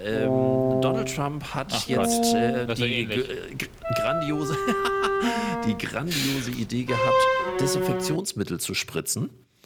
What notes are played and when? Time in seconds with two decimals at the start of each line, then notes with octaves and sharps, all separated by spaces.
0.14 C3
1.89 A#3
3.85 E5
4.27 G4
5.23 A#3
6.90 C5
7.43 F#3